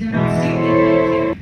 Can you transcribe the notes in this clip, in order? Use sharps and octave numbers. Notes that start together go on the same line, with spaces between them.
B2 E3 G#3
E4 A4 C5 C#5